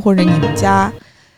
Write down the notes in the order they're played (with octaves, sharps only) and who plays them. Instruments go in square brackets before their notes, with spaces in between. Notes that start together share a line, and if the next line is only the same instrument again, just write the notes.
[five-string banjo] D#4
[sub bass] A#2 [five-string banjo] F3 F4
[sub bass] G#2 [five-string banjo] A#3 A#4
[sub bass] G#2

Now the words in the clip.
或者你们家